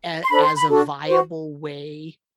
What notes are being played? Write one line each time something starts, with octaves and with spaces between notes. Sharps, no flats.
C6
D4 A4 C5 B5
C6
B5
D4 F#4 A4
F#4 C5